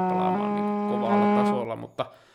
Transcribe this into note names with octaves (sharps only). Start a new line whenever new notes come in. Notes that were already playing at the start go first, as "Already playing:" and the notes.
Already playing: F#3
G#3
G#3